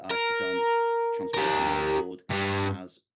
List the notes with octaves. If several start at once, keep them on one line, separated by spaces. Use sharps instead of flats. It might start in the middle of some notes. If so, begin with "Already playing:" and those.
A#4
G4 A#4
G2 G3